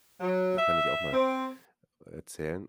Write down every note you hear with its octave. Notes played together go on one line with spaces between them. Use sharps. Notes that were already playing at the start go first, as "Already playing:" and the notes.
F#3
E5
C4